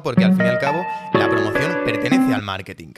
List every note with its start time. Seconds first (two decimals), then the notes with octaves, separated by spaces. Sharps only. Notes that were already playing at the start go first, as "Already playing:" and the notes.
0.17 F#3
0.40 A#4 D#5
0.67 A5
1.14 E4 F#4 G#4 A4 C#5 D5
1.55 D4 B4 C#5
2.12 C4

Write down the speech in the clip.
Porque al fin y al cabo la promoción pertenece al marketing.